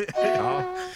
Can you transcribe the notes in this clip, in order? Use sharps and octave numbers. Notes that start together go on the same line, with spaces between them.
F#4 D#5
E5